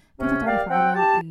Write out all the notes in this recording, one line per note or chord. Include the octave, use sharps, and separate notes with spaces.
C3 C#4
G4 A#4 D5 F5
C4 F#5 G5
G4 A5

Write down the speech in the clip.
كيف أتعرف على